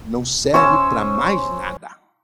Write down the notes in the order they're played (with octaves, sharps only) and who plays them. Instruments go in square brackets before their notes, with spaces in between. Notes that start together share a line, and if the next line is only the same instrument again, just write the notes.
[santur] C#4 C5 E6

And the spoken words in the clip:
não serve para mais nada.